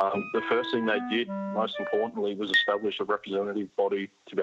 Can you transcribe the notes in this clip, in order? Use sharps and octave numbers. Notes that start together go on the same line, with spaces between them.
D#6
E4
B3
G3
D5
A#6